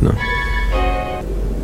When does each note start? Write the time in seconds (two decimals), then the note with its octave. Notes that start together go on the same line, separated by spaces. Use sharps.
0.16 B5 C#6 G#6 A6 C#7
0.71 C#4 F#4 C5 D#5